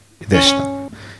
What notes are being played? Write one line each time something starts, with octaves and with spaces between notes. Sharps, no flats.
C#4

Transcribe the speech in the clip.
でした。